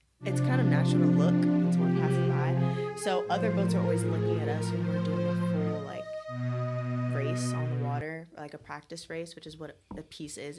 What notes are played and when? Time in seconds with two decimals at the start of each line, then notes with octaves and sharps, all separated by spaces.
0.19 C3 F3 D4
1.72 G4
2.48 G#4
3.23 A2 F3 C5
3.62 A#4
3.99 G#4
4.38 A#4
4.76 C5
5.52 D#5
6.27 B2